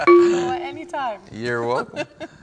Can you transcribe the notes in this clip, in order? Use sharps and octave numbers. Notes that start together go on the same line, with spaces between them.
F4